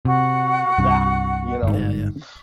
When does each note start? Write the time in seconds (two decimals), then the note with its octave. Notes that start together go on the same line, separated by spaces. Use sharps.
0.05 C3 F#4 F#5
0.78 C2 G2
1.63 G1 G#2